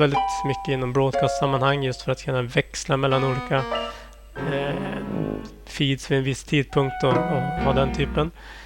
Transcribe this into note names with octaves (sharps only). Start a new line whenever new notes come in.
G5 B5
C#5 F5
B3
A#3
D5 E5 F7
C#3 F#3 C4 E4 A4 G6
G#1 G#3 A3
F#5
E3 F3 D#4 B5
B1 F3 G3 A#3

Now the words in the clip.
väldigt mycket inom broadcast-sammanhang just för att kunna växla mellan olika eh, feeds vid en viss tidpunkt och, och ha den typen.